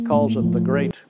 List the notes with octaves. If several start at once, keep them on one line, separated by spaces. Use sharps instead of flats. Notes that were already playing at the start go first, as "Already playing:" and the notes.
Already playing: A#3
A2
F3
G#3